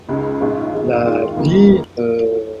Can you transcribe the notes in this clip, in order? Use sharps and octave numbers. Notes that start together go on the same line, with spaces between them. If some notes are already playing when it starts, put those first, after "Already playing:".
C#2 C#3 G#3 D#4
A#1 G#2 G#3 C#4 F4
G#1 G#2 G#3
D#2 D#3 G#3 F4
F1 D#2 C#3 F3 A#3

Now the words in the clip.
La vie euh,